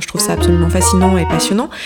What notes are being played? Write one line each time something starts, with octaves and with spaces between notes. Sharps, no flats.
G#3
E2 D#4 F4
A#4 D6
F#4 F#5 A#5
D#3 A#3 B3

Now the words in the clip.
je trouve ça absolument fascinant et passionnant,